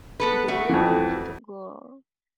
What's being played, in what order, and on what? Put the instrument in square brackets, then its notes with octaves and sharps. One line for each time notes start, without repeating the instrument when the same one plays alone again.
[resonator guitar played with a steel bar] B3 A4 B4
A3 F#4
[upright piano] F2 E3